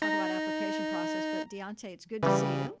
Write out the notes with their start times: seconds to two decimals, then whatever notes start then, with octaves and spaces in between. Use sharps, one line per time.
0.02 D#4 A#5 A#6
2.23 C#3 E3 G3